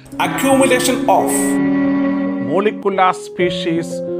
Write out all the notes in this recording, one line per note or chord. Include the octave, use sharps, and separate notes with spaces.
E3
G3 C#4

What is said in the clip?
accumulation of molecular species